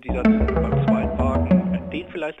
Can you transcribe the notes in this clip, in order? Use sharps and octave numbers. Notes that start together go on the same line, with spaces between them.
B1
A3 A4
C#2
G4
E3
C#3
A3
C#2
E2
E2
F#3